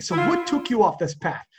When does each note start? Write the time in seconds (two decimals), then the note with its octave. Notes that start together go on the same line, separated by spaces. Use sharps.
0.12 E4
0.17 F4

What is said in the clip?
So what took you off this path?